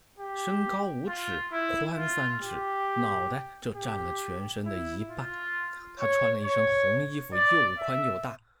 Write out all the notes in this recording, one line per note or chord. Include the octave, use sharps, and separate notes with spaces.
G4
F4
E4
F4
G4
G4
E4
F4
C#5
C#5
D5
E5